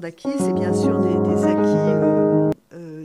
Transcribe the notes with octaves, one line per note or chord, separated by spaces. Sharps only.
C#4
F#3
G#2
G#2
C#4
F#3
G#2
G#2
D#4
G#3
D#3
A#4
D#4
G#3
D#3